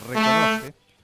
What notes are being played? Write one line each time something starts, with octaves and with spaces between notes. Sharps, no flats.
A3